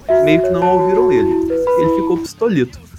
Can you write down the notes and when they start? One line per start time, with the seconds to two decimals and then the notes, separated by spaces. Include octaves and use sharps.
0.09 F#4 E5
0.27 F#4
0.44 C#5
0.62 C#5 A5
0.79 F#4
0.97 F#4
1.14 E4
1.32 E4
1.50 B4
1.67 B4 B5
1.84 E4
2.02 E4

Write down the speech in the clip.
meio que não ouviram ele. Ele ficou pistolito.